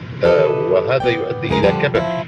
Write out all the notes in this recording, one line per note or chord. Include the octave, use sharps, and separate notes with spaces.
G4 A4 B4 D#5
B3 D5 G5
C#3 G#3 G#4 A#4
F2 D3 F3 G3 A5
F3 E4